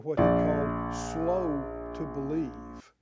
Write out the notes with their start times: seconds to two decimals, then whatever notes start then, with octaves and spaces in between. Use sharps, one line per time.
0.17 A#1 D5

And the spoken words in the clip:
what he called slow to believe.